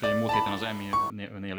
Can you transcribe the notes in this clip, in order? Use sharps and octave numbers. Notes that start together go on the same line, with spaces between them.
D5
A5
B5
C#6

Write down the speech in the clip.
hogy múlt héten az EMI-nél